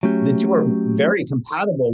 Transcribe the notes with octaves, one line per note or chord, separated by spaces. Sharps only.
F#3 A3 C#4 G4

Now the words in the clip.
the two are very compatible.